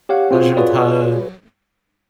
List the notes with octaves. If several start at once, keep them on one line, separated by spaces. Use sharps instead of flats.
G4 C#5 F5 F#5
C4 F4 F#4 G#4
F4 F#4 G#4 B4 C#5 D5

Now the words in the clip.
但是他、嗯